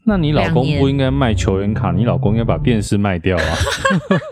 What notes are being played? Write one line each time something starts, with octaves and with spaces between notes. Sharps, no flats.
A1
E3
F#2
C2
F#2
G3
C3
F1
D3
A1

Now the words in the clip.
那你老公不应该卖球员卡，你老公应该把电视卖掉啊！